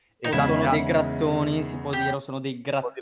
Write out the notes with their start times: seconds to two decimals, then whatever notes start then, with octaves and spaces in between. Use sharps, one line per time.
0.25 D#4
0.32 E2 C#3 G#3 E4
1.93 G4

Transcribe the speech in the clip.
O sono altre- dei grattoni, si può dire, o sono dei grattoni.